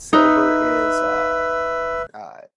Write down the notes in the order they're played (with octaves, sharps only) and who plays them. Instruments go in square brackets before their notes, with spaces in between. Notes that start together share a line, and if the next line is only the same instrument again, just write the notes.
[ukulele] D#4 [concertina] B4 E5